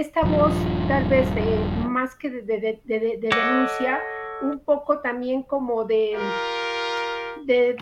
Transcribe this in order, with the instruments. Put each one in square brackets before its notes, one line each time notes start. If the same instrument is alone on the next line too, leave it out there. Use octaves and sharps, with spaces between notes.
[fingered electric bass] D#1 G2 F3
[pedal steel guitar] A4 C#5 D#5 F#5 D6
[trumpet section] F4 G4 A#4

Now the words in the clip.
esta voz tal vez de, más que de, denuncia, un poco también como de, de